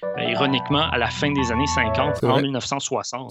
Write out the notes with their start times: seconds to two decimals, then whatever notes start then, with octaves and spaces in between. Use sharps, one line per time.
0.03 F#3 B4 D5
0.14 D5 F#5
0.25 F#3 E5 G5
0.37 F#5 A5
0.48 B2 G5 B5
0.71 E2
0.94 B2
1.16 F#3
1.31 B5
1.38 E2 A5 C#6
1.53 A5 C#6
1.62 E2
1.68 A5 C#6
1.83 A2 C#5 E5
1.99 B4 D5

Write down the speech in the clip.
ben, ironiquement, à la fin des années 50, en 1960.